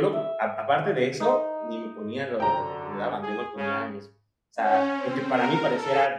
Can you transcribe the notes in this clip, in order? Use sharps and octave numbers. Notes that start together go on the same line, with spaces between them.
E5
D#4
F#2 D3 G5 A#5
G#4
C#3
C#4
C4
A#4
A4